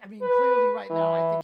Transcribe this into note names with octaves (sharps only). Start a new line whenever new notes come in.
B4
E3